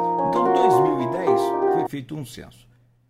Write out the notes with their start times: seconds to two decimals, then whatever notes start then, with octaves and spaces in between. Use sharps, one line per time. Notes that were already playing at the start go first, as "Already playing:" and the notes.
Already playing: F3 A#3 D#4
0.18 C#4
0.36 F4
0.45 A#3 F#4
0.63 F#4
0.72 C#4 F4
0.99 E4
1.26 A#3 F4 G4
1.53 D#4
1.62 G4
1.67 F#4